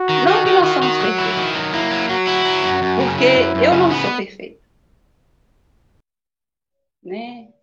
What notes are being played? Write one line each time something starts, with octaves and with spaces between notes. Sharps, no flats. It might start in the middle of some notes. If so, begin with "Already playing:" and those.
Already playing: F#4
D#3
D#3
D#3
D#3
D#3
F#3
E4
D#3
F#3
A#3 E4
F#3
F#3 F#4
E4
F#3
F#2
F#2
C#3
F#3 E4
F#2
F#2
C#3
B3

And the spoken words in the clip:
Não que nós somos perfeitos, porque eu não sou perfeita. Né?